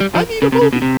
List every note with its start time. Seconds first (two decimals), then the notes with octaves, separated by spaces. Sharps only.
0.01 G3
0.15 F3
0.42 C#3
0.52 C3
0.61 C#3
0.73 B2
0.82 C3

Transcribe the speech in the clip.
I need a movie.